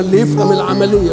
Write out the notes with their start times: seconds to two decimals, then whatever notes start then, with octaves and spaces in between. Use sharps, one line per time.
0.13 D3
0.37 G#4
0.68 C3
0.95 A#1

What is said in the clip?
اللي يفهم العملية